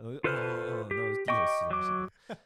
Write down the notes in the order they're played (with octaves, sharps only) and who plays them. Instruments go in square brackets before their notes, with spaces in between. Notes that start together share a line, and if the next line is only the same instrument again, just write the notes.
[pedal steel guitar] F4 A4 B4 C5 F6
G4
D#5 G5 C#6 D6
F#3 D6